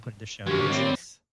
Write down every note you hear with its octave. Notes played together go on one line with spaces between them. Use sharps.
D#3 F#3 G#3 C#4 D4 G4
G3 C4 C#5